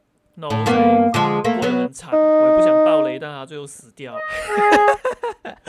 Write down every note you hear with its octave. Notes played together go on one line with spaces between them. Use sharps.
A2
G2 A#3 B3
D3 F3 G#3
A3 A#3
F#3 B3
D#4
D#5
G#4